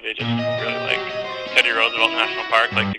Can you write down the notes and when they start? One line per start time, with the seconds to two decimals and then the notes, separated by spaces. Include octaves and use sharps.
0.21 A#2
0.39 D#5
0.58 G4
0.88 F#3
1.10 D#5
1.24 C5
1.47 C#4
1.76 D#5
1.98 E4
2.23 F#4
2.51 E5
2.72 G2